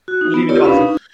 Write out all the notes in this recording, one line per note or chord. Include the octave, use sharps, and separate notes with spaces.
F#4
D#4
B3
E4 F4 G4 A#4 C#5 D5
C#4 D4 B4 F5 B5
D#4